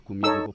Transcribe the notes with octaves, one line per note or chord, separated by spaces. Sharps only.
D#4 A4 C#5 E6